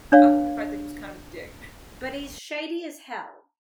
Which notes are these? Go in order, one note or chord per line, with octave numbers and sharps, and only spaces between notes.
D4 C#5 F5